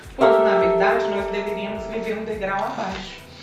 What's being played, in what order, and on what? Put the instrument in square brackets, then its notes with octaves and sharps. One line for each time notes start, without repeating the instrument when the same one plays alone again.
[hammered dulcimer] G4 A4 A#4 E5